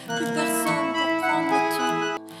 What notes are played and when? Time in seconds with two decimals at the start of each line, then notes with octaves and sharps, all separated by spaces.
0.08 A#3 F#6
0.37 E4 E6
0.65 E4 C#6
0.94 E4 B5
1.22 E4 F#5
1.51 G#4 G#5
1.79 E4 F#6
2.02 F#6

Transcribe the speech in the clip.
plus personne pour prendre le temps